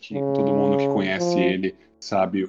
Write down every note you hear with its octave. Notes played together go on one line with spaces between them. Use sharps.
C#3
F3